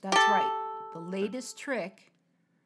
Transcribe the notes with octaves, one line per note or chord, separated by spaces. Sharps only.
G4 A4